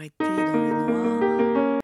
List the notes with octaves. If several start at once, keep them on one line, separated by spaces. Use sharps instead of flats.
D#4
D#4
A#3
D#4
A#3
A#3
G4
A#3
C#4